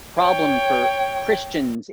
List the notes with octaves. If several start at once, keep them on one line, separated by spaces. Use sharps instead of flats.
C#5 G5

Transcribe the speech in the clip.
problem for christians